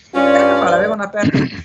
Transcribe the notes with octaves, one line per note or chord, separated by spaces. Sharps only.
G2 C#4 F4 D5